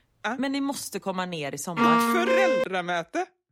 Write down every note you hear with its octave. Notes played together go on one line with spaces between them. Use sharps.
A#3
C5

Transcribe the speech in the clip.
Ja. Men ni måste komma ner i sommar. Föräldramöte!